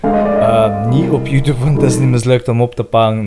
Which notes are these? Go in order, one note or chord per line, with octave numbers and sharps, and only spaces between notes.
D2 D3 G#3 C4 F5
D#5
D5
D#5
C2 C3 G3
F2 D#3 G3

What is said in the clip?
Ehm, niet op YouTube, want dat is niet mislukt om op te pakken.